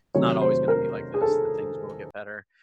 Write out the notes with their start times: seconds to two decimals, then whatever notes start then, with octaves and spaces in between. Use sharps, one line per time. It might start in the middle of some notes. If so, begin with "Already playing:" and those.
0.14 C3 D#3 F#3 A3 C#5
0.41 C5
0.68 A#4
1.14 G#4
1.21 A4